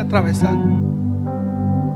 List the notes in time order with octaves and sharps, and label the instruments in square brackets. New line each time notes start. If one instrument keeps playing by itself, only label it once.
[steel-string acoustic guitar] B2
F#3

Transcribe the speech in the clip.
atravesar.